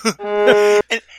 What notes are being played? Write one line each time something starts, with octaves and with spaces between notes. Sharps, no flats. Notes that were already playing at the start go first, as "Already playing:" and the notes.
G#3